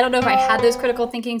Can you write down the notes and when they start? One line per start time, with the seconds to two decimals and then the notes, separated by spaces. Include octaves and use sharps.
0.22 C4
0.59 B3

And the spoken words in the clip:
don't know if i had those critical thinking